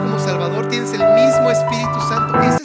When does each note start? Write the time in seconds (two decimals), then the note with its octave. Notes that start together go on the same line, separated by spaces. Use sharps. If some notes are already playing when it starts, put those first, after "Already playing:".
Already playing: G2 D3 G3 D6
1.00 E5
1.33 E5
1.67 B5
1.84 D6
2.01 D6
2.17 E6
2.34 A2 E3 B3 E6